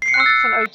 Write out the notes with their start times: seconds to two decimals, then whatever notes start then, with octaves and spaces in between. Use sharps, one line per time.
0.02 C7
0.08 C#7
0.14 F#6
0.20 E6
0.26 A6